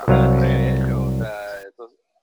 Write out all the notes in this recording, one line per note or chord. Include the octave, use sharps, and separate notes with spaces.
C2 F#3 F5